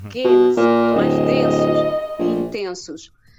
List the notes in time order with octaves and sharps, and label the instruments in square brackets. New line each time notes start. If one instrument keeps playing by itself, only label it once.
[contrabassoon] B2
[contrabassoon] A#2 [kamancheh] A#4
[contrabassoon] D1 [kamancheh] D#5
[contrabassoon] A#1